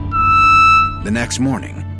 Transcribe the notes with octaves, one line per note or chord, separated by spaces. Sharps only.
E6